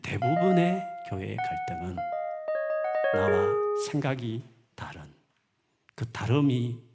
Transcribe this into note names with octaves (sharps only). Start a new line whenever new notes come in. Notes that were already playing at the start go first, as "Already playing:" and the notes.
F5
D#5
F5
F#5
F5
D#5
D#5
C#5
D#5
F#5
D#5
C#5
A#4
G#4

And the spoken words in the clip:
대부분의 교회의 갈등은 나와 생각이 다른 그 다름이